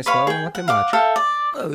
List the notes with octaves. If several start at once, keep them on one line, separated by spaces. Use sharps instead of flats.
B4 C#5 F5 B5
G#4 G5
F#5
F5 F#5 D6
A4 E5 F5 G5
D5